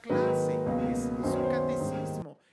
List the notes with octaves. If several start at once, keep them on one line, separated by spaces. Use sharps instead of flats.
G#2 D#3 F#3 A#3 B4
C#2 B2 F#3 A#3
F#2 D#3 F#3 B3 C5
C#5
C5
G#2 D#3 G3 A#3